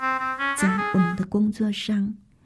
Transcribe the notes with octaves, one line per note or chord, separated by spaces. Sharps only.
C4
C4
C#4
D4
A4
G#4
G#4